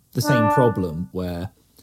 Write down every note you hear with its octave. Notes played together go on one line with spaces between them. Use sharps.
D4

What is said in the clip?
the same problem where